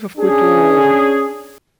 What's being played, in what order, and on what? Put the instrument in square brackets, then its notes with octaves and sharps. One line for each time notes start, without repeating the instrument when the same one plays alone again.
[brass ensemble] C#4 D4 G#4